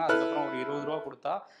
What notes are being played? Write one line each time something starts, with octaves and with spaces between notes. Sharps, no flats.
E4 A4 B4 F6 F#6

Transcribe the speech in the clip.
அதுக்கப்புறம் ஒரு இருபது ரூபா கொடுத்தா